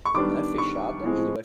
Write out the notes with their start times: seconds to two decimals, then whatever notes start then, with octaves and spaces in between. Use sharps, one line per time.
0.05 C#6
0.14 D#3 G3 B3 D4 D6
0.58 C#6
1.03 A2 F3 G#3 C4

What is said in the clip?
né? fechada, e ele vai